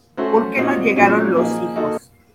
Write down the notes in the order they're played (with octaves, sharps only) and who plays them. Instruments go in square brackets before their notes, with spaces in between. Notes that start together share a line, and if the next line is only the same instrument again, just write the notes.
[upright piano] A3 C#4 F#4 A4 C5
A#2 G3 C4 D#4 F#4
A#2 F#3 A#3 C#4
F3 A#3 D#4 G#4
A#3 D#4 F#4 A4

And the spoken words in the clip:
por qué no llegaron los hijos